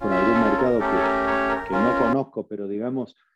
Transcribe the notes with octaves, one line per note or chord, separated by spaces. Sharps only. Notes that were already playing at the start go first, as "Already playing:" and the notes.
Already playing: C#4 F4
E5
A4
A#4
A3 C#4 G4 A4
C#5
A#4
C#5
A#4
C#4 F4 A#4